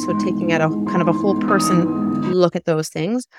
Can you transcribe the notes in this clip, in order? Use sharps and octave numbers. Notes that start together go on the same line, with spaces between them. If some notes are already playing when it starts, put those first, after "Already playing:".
Already playing: G#2 E3 B3 C6
G#3
E3
G#2
B3
G#3
E3 C6
G#2
B3
G#3
E3 D#6
G#2
B3
G#3
D3